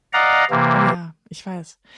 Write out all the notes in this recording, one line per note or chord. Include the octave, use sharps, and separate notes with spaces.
D5 D#5 F5 F#5 A#5
C3 E3 A#3